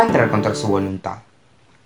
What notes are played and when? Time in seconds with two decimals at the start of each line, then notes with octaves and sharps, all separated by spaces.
0.09 D3 E3 F#3 A3